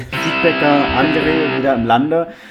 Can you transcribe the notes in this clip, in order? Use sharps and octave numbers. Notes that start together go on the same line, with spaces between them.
C3 E4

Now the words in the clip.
Feedbacker André wieder im Lande.